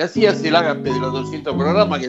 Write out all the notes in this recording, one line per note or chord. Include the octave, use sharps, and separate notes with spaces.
C#3 G#3 A#3
G#1 F#4 B5
F#2 F3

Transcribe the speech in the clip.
así hace el ágape de los 200 programas que